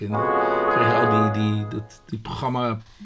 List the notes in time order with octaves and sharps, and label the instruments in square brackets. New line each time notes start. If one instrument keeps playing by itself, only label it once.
[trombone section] F2 C#3 G#3 B3 F#4
G#4